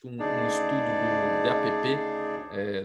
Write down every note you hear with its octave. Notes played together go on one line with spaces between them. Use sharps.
D2 C#3 D4 D#4 G#4 D5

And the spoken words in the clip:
que um, um estudo do DAPP, é,